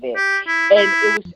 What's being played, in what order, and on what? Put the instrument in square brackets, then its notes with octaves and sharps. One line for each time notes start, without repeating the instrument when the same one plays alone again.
[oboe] G4
E4
E4